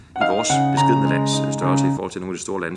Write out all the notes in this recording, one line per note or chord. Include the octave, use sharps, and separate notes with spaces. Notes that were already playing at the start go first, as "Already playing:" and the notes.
F#5
D#4 F5
C#3 F#5
C#3 A#5
G#3
D#4
C#3